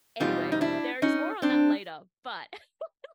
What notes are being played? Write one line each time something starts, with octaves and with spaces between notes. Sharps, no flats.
E2 B2 G3 C4 D#4 F4
D#4
D4 E4
C#4 D#4
C4 D4